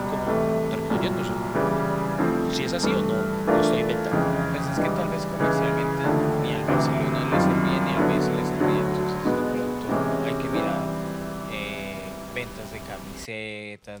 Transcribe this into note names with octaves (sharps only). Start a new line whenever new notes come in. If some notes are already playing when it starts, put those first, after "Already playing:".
Already playing: C#2 B2 G3
C3 E3 A3
C2 A#2 F#3
C#3 E3 G3
F3 A3 C4
G2 E3 A3
E3 A3 D4 F4 A#4
F2 C#3 E3 G#3
G#2 E3 G3
C#3 E3 G#3
D#2 D3 F3 A3
D2 C3 E3
F#2 D#3 G3 C4 F4
D3 F#3 B3 E4
D2 D3 F#3
B2 G#3 B3
C3 E3 G#3 C#4
E3 G3 C4